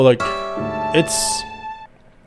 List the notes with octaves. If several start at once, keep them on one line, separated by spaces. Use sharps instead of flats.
G3 C#4 E5 D6 E6 F6
D2 G#2 A5